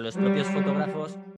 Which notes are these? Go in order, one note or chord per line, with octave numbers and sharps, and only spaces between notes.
F#3 G3